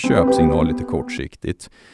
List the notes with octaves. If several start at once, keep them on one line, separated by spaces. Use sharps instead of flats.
C4
B4
G4
B3